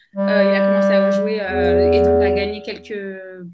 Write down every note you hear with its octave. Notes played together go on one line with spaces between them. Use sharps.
G3
E2